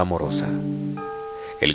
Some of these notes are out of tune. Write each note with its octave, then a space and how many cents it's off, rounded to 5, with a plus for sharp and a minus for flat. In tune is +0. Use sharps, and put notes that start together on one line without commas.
D3 -35 G3 +0 D4 +0
A4 +0 G5 +45 D#6 +0